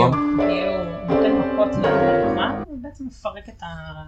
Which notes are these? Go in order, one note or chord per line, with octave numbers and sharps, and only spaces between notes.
D4 D6
C#5 D5 E5
C4 C#4 G4 A4 C5 D5
C4 F4 G4 A#4 C#5
G#1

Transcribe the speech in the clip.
אה, בדיוק, הוא כאילו, הוא נותן מכות Mhm. לרקמה, ובעצם מפרק את ה...